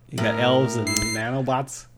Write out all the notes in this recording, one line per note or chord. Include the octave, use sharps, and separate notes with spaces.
A2 A#4
E4 C7